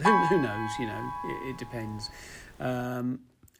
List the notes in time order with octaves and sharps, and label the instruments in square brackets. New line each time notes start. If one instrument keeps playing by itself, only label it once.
[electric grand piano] G#5 B5 C#6 G6